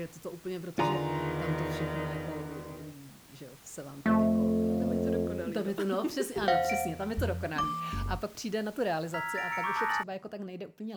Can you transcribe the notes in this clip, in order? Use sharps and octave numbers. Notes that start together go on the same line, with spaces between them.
E2 D3 D#3 F4 G#4 A#5 F7
F2 A3
E2
C5 F5 F#5
D7
F2
E3 A#3 D6
F#1
A#5 E6 F6 G#6 B6 F7
A6 A#6 D7 F7
A#5 E6 C#7 D7
A#5 C#6 D6 G6
A5 D#6 F#6 G6 A#6
G#5 D#6 A6 A#6 F#7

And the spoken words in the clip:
je to, to úplně, protože tam to všechno jako, že se vám tak jako... Uh, tam je to dokonalý. Tam je to, no, přesně, ano, přesně, tam je to dokonalý. A pak přijde na tu realizaci a pak už to třeba jako tak nejde úplně